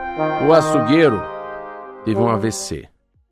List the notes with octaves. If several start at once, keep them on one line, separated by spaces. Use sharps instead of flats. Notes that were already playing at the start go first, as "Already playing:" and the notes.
Already playing: C4 F4 C5 G5
D#3
D#3 D#4 A#4 D#5
G#3 D#4 G4 C5 F5
G#3 C4 G4 C5
G3